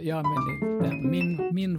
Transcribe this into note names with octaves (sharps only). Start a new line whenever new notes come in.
B5
D6
C7
A3
A1
D#7
C4
E7
F#4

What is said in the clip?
jag använder den. Min, min